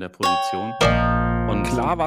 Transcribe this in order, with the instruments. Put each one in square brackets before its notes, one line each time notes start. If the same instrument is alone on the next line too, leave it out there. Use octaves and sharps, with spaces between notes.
[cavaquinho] C#5 G5
[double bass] A#1 [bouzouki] F3 D#4 [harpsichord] A#4 D5 G#5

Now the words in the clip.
der Position. Und Klar war